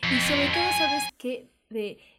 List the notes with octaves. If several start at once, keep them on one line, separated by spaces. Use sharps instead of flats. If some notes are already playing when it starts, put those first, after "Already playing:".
F2
G#5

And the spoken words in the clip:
Y sobre todo, sabes que de,